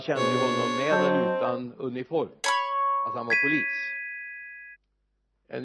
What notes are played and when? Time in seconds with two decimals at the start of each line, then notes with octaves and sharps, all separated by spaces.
0.16 B2 D4 G#4 C5 C#5
0.92 F#3 C4 D#5 A5 G6
2.44 C#5 B5 C#6
3.30 G#6 B6 D#7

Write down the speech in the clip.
kände ju honom med eller utan uniform. Att han var polis. En